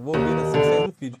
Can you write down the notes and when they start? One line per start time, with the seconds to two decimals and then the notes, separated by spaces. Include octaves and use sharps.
0.14 D#2
0.54 D3